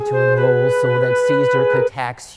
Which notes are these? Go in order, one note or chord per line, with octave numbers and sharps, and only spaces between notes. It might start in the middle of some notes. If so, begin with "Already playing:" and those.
Already playing: G#4
C5
B4
G#4
A#4